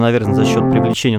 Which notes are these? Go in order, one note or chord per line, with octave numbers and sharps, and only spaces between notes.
C3
F3 A3
C3
F3 A3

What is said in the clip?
наверное, за счет привлечения